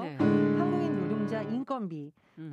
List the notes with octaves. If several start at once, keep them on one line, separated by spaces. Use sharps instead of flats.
A2 D3 G#3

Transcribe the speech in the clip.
네. 한국인 노동자 인건비, 음.